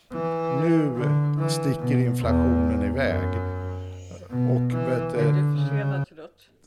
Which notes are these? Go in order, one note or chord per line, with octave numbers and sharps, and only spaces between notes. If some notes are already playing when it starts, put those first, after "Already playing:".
E3
D3
E3
B2
E2
F#2
B2
E3
D3
C#3